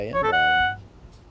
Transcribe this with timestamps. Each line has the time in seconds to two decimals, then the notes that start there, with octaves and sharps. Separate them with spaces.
0.14 C#5
0.23 A4
0.33 F#5